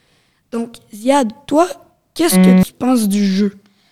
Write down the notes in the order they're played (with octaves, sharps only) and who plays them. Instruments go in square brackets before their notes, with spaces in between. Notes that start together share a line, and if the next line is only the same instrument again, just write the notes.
[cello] F#3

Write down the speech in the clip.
Donc, Ziad, toi, qu'est-ce que tu penses du jeu?